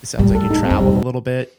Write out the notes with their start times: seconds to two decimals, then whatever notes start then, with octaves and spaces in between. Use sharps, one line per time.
0.19 A2 G3
0.35 A4
0.50 D#4
0.65 C4
0.70 F2
0.80 G3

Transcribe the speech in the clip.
It sounds like you traveled a little bit.